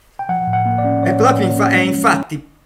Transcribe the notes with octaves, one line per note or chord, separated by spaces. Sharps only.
G5
F3 F#5
A2
F#5
A#3
D5
C#4
F3 C#5
A2
A#3
C#4
G#3
F3